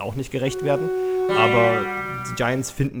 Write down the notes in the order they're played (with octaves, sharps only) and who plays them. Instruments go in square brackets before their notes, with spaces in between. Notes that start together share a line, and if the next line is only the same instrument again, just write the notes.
[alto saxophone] F#4
[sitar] G3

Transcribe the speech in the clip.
auch nicht gerecht werden. Aber die Giants finden